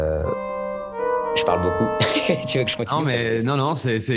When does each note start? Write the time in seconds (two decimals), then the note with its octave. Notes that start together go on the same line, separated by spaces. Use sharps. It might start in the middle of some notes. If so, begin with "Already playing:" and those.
0.24 G3 C5
0.49 G3
0.74 G3
0.92 A#4
0.98 D#3 B4
1.23 C4 A#4
1.47 D#3 A4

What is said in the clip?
Je parle beaucoup. tu veux que je continue Non, mais non, non, c'est